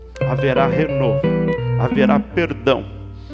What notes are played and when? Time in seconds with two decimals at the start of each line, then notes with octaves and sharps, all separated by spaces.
0.21 C#3 C5
0.38 C5
0.56 E3 G3 B3 B4
0.73 C5
0.89 C#3 C#5
1.23 E3 G3 B3 B4
1.48 B4
1.58 B2 A#4
1.91 G#3 B3